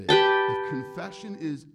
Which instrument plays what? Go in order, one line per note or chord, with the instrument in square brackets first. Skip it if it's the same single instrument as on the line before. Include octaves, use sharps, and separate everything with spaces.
[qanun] G4 B4 G5 A5